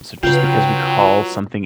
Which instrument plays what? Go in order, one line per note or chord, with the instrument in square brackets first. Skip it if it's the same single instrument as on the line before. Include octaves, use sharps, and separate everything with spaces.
[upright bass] C#3 [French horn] F#3 [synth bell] F4 B4 [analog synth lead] G5